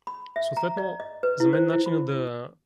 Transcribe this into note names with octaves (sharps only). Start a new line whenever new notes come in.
B5
E5
A#5
D5
D#5
B4
E4
C5
E4
B5